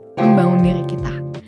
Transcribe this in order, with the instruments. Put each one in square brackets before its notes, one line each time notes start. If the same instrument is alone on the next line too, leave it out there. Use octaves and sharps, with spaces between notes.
[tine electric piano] C#3 D5 [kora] F3 G4 C#5